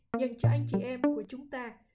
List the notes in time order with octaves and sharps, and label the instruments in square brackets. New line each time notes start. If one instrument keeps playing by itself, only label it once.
[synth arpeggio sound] A#3
A#2
G3
D4